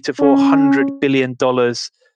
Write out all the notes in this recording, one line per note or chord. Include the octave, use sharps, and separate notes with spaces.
C#4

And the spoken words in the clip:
to four hundred billion dollars